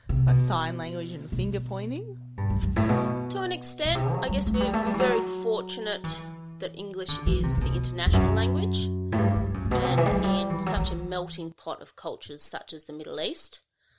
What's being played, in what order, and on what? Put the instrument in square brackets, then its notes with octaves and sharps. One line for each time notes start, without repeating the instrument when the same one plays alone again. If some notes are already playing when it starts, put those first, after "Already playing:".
[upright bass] C3
B2
B2
G2
F#2
F#2
A2
B2
B2
C3
F#3
G3
A3
F#3
G3
A3
G3
E3
F#3
E3
D3
E3
C3
C3
B2
E2
F#2
A2
G2
G2
F#2
A2
B2
C3
E3
G3
F#3
G3
E3
F#3
E3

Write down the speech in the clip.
like sign language and finger pointing? To an extent, I guess we're, we're very fortunate that English is the international language. And in such a melting pot of cultures such as the Middle East,